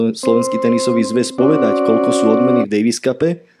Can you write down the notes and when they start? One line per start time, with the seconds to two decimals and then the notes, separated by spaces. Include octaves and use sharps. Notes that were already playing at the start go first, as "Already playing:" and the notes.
0.23 C4 C5
1.38 C4 C#4 F#4 D5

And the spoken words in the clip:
Slovenský tenisový zväz povedať, koľko sú odmeny v Davis Cupe,